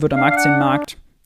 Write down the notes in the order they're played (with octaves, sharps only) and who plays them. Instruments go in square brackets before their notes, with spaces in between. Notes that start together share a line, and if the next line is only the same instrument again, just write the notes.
[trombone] D4 [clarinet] F5
[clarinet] F5
F#5